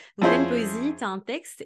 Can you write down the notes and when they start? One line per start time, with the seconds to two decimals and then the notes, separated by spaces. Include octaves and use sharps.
0.22 F2 F3 C#4 E4 G#4 C5